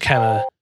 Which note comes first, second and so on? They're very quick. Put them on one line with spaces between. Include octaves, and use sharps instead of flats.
A#5 G5 C5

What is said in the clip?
kind of